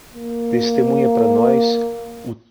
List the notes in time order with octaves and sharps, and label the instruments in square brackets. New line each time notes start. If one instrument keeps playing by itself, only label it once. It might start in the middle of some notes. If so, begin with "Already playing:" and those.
[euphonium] A#3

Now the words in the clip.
testemunha para nós o